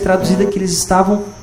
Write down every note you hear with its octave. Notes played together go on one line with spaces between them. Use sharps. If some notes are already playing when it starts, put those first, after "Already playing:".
Already playing: D5 F#5
B2 F#3 A3